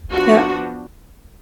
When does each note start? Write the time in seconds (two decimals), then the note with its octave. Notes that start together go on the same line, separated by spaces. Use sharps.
0.11 F3 B3 D4 F#4